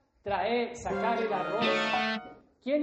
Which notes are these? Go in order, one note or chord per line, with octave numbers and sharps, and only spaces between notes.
G3 C5 C#5 F5
D#3 D#5 F5
A3 F#4 A4 C#5
F#5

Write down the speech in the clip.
traer, sacar el arroz. ¿Quién